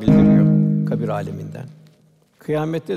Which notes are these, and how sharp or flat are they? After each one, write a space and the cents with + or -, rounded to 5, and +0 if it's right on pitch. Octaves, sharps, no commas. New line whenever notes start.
D#3 +0 G#3 -15 C4 +0